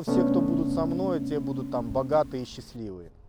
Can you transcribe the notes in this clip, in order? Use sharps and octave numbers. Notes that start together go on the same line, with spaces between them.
C3 A3 B3 C#4 D4